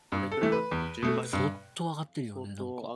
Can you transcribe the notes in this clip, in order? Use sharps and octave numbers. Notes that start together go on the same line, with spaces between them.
G2
A4
E3 A3
B4
E2
B2 A3
G2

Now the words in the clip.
どれくらい上がったの？10倍相とか？当上がってるよね、相当か。